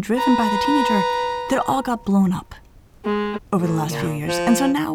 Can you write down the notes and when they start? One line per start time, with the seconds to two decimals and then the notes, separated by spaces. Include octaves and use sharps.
0.16 B4 A#5
3.05 G#3
3.55 A2
3.90 A#2
4.28 F3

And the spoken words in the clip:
driven by the teenager that all got blown up over the last yeah. few years. And so now